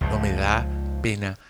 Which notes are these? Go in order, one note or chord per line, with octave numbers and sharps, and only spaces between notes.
C#2 F3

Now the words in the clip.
no me da pena